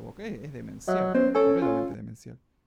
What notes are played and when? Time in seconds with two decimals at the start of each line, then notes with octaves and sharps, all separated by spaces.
0.88 F#3 D#5 E5
1.14 B3 C#4 C5
1.35 C#4 A4 C#5 G#5
1.62 F4